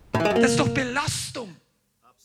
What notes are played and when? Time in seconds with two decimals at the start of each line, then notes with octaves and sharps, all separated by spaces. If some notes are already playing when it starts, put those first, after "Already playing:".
0.15 A2
0.20 E3
0.25 G#3
0.30 F#2
0.36 A#3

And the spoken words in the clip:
Das ist doch Belastung.